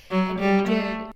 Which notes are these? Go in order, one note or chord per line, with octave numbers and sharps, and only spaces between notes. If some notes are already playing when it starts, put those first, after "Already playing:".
F#3
G3
A3